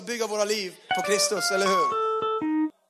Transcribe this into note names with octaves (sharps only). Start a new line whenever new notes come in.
F#5
D5
F5
C#6
A4
A4
D#4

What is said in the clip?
bygga våra liv på Kristus, eller hur?